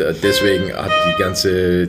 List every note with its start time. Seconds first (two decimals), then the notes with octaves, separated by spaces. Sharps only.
0.24 C5
0.89 D#5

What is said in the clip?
äh, deswegen hat die ganze,